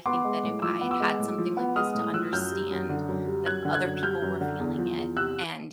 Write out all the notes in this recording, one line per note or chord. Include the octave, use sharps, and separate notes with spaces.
B3 C6 D6
G#3
A2
F3 D6 E6
B3
D6 E6
G#3
A2
F3
B3
G#3 D#6 F6
A2
F3 E6 F#6
F#2 F6 G6
G3
F#2
D3
F#2
G3
F#2 F#6 G#6
D3
F#6 G#6
F#2
G3 F6 G6
F#2
D3
E2
F3
E2
C3 E6 F#6